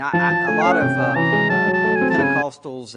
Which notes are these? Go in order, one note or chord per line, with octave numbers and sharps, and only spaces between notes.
F3 A5
F3
A3 G#5
C#4 F5
F#5
C3 G5
C#4
E3 A#5
G#3
F#3 A5
F#3
A5
A3
G#5
C4
A5
C#3 G#5